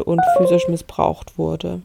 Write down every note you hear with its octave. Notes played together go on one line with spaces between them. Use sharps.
F#5
F5
C#5
C5